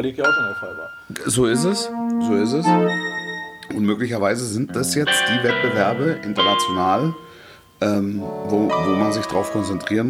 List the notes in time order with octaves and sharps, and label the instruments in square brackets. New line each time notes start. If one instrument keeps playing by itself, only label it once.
[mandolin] F6
[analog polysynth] A#3
F3 D#4 A4
A#6
[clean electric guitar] F2
F#4 C5 D5 G5
C2 A#4 B4 E5
F4 A#4 C6
[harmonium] D3 F#3 A3
[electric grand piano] D#5 B5 D6
[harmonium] E4 C#5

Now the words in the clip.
League ja auch schon der Fall war. so ist es. So ist es. Und möglicherweise sind das jetzt die Wettbewerbe international, ähm, wo, wo man sich drauf konzentrieren